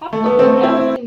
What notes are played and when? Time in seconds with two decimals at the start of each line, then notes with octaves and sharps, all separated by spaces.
0.13 A3
0.26 B3
0.39 A3 C4
0.63 C4 E4